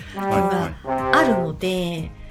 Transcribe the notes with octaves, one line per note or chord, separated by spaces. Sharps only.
G3
C3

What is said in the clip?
のがあるので、